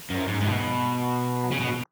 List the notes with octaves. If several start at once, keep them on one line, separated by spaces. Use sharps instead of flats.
F#2
G#2
G#2
B2
C#3
B2